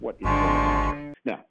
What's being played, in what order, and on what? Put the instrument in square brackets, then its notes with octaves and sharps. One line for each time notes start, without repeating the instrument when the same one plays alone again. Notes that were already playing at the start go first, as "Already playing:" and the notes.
[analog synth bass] G#1 [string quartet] D3 [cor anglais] F3 [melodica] G#3 F#4